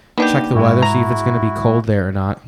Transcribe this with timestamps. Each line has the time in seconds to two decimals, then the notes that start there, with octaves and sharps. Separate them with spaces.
0.18 A#3 B3 D4 D#4 G4
0.55 G#2 G#3 E4 F#4
0.82 A#5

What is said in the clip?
check the weather, see if it's going to be cold there or not.